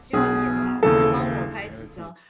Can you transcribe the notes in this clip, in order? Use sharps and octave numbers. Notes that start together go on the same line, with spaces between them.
B1 B2 G#4
D#2 C#3 E3 A4